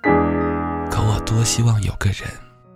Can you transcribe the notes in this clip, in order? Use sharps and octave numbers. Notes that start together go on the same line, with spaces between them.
E2 G#3 D4 G#4 B6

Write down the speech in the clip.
可我多希望有个人，